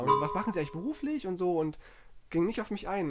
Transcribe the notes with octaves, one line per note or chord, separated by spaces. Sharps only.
G#4 B5 C6 D#6